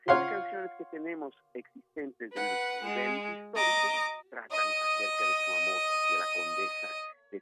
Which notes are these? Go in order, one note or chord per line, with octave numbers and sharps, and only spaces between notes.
F4 C#5 F5 F#5 C6
B4 F#5
G#3
D#5 A#5 D6
D#5 D#6